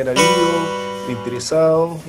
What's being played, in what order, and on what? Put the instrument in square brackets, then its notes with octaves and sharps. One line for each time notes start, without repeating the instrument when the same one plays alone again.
[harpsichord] G3 F#4 B4 C#6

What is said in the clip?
han habido, de interesados.